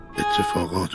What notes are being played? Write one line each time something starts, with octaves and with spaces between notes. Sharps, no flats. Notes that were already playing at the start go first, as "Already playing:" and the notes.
G#4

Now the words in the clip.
اتفاقات